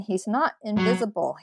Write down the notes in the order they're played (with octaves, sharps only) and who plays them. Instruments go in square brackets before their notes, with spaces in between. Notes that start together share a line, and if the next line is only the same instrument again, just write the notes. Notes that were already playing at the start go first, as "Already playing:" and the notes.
[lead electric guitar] F#3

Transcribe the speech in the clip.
He's not invisible.